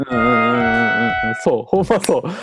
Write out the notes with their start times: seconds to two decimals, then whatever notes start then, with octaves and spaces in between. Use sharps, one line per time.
0.08 A#3 D#4 G4 D#5 F5
0.51 E5 F#5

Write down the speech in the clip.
うんうんうんうんうん。そう、ほんまそう。